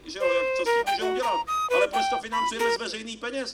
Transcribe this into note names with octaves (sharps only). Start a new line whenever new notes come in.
C5
A#4
G5
F#4
A#5
D#6
B4
G5
B5
A#4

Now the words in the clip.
že jo, jak, co s tím můžou udělat. Ale proč to financujeme z veřejných peněz?